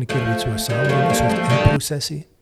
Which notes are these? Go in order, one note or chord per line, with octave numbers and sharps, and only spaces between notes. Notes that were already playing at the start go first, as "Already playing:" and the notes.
F3 A3
D#3 G3
G3
F3 A3
G3 A#3
F3 A3
D#3 G3